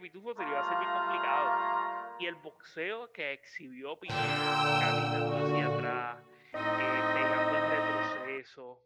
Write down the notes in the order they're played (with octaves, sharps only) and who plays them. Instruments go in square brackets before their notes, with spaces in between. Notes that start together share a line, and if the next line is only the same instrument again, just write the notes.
[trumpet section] G3 A3 A#3 F4 A#4 A#5
[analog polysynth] A#2 D3 [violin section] G5 E6
[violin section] F#4
[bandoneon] A2 C4 D#4 [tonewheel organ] D#5